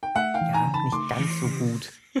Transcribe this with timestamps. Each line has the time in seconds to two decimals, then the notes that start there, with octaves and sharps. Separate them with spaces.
0.03 G5
0.15 A3 E5 F#5
0.34 F5 G5
0.41 E3
0.54 G#5 A#5
0.67 C#3
0.74 A5 B5
0.92 A3 C6 D6
1.19 E3
1.45 C#3